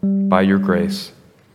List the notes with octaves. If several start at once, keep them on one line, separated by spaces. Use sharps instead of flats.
G3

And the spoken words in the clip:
by your grace,